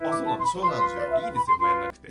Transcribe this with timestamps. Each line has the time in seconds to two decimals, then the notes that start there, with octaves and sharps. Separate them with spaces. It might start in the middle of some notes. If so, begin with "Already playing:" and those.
Already playing: E4 B4
0.11 D6
0.27 A5
0.38 C6
0.43 B5
0.60 F4 B4 C6
0.77 C6
0.94 D5
1.11 E5
1.22 F5
1.34 B5
1.47 C6
1.59 F4 B4 C6